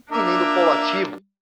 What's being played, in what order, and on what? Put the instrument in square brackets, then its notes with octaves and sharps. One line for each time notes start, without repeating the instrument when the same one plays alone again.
[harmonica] A#3 E5 [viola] D4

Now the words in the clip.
e nem do polo ativo